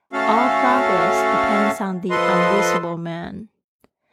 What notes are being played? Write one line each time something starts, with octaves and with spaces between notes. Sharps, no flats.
A3 C#4 F#4 A4 F5
F3 A4 B4 D#5 C6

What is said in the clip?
all progress depends on the unreasonable man.